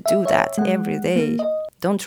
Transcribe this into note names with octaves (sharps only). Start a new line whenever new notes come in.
E5
C#5 E5
G#3 F#5
A#3
D#5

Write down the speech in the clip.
do that every day. Don't